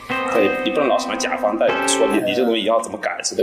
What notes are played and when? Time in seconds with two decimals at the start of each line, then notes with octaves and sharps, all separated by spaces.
0.10 B3 C4 C5 D#5
1.69 C#4 G4 A4 C5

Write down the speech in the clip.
对你不能老喜欢甲方在说你你这东西要怎么改，是吧。